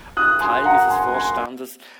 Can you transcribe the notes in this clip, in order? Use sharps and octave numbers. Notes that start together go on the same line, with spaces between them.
D#6 F#6
G#5 C6
F#5 A#5
G#5 C6
G#5 C6